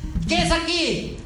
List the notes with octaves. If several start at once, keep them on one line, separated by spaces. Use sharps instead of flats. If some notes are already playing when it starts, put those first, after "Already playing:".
D#4
E3
G#3
E3
D#4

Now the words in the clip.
¿Qué es aquí?